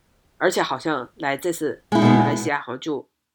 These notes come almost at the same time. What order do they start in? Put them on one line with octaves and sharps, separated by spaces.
G#3 E4 D#4 B2 B3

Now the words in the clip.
而且好像来这次马来西亚好像就